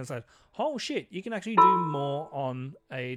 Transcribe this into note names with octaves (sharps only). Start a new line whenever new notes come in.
E4 A4 B5 C6 E6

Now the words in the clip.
it's like, oh shit, you can actually do more on a